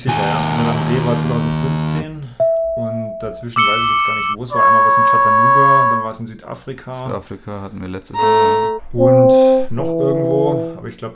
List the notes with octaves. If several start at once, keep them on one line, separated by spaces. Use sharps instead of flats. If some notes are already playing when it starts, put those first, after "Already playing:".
D#2 G#5
E5
D6 E6 C#7 G7
C#5 B5
A3 A#5
C4
E3